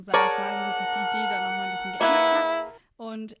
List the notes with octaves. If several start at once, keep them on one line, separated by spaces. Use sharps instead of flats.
G#4 A#4 C#5 D5 F#5 A5 D6
A#3 E4 G#4 B4